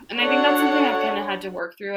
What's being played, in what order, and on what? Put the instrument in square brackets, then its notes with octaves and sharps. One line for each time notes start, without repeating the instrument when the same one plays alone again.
[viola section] D4 F#4 A4 C#5 F#5